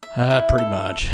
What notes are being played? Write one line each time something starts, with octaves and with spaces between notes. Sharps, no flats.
E5
E4
A4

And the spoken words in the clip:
Uh, pretty much.